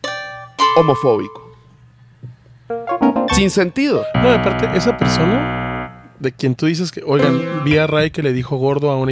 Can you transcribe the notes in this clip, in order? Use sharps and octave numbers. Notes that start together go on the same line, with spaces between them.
D5 G5
A4 B5 C6 D6
A#3
F4 C#5 F5
D#3 A3 B3 C#4 A#4
A#3 C4 D4 F4
C#2 B3 A5 C#6 G6 A6
D#5
B1
B1
E3 C4
D7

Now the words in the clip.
homofóbico. Sin sentido. No, aparte, esa persona de quien tú dices que, oigan, vi a Ray que le dijo gordo a una